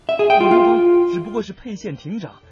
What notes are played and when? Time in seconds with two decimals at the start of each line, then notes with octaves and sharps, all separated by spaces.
0.09 E5
0.19 G#4
0.30 G5
0.40 F4
0.51 F4